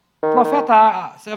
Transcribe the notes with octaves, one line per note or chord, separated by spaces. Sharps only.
D#3
D#3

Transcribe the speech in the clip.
O profeta,